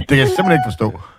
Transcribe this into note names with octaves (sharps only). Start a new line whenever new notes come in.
G#4
F#4
G#5
F#5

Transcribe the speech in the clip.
Det kan jeg simpelthen ikke forstå.